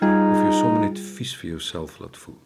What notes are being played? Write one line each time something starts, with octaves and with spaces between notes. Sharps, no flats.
G3 D#4 F4 G#4